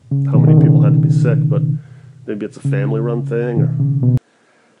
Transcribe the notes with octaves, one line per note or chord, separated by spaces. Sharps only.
C#3
B2 D#3
D#3
C#3
C#3
B2 D#3
C#3
B2